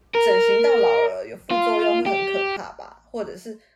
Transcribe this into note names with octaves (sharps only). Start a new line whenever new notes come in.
A#4
F4
G4